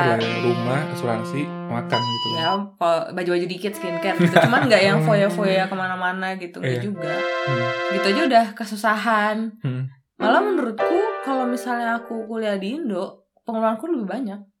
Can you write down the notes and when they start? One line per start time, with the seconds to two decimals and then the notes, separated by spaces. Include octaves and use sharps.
0.22 F3
1.93 B5
3.77 E4
4.82 D#3
5.24 F3
6.96 F4 C5 E5
10.20 C4 F4 F#4
10.79 G4 A#4 B4 D5 E5 G5